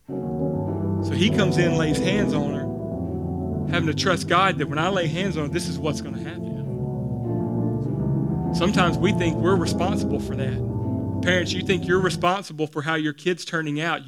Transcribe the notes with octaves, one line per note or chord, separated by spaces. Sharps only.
C#3 F#3 A#3 C#4
D#2
C#3 F#3 A#3 C#4
G2
E3 G3
G2
E3 G3
D#2
D3 F#3 B3 E4
D#2
D3 F#3 B3 E4
C2
C3 E3 G#3 B3
C2
C3 E3 G#3 B3
A2
F#3 B3 E4
A2
F#3 B3 E4
F2
D3 F#3 A3
F2
D3 F#3 A3
G1
G2 D#3 G3 C4
G1
G2 D#3 G3 C4
D#2
C#3 E3
D#2
C#3 E3
E1
D#2 D3 F3
E1
D#2 D3 F3
F2
C#3 F3 A3
F2
C#3 F3 A3
A2
F3 A3
A2
F3 A3
C#2
B2 F#3
C#2
B2 F#3
A#2
F3 A3 D4 F4
A#2
F3 A3 D4 F4
C#2
C#3 E3 G3
C#2
C#3 E3 G3
E2
C#3 F3 A3
E2
C#3 F3 A3
A#1
A2 F3 A3
A#1
A2 F3 A3
F2
C3 E3 G#3 C4
F2
C3 E3 G#3 C4
C2
A#2 G3
C2
A#2 G3
G2
E3 A3 C4
G2
E3 A3 C4
F1
E2 C3 D#3 F#3
F1
E2 C3 D#3 F#3
G#1
F3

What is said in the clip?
So he comes in, lays hands on her, having to trust God that when I lay hands on her, this is what's going to happen. Sometimes we think we're responsible for that. Parents, you think you're responsible for how your kid's turning out.